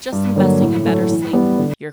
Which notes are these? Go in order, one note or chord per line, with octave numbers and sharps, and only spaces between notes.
G2
D3 F#3 A#3
A2
F#3 A3
E3
G3 B3
D3